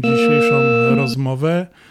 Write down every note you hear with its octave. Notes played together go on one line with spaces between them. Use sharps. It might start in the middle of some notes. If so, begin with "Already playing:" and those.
A#3 E6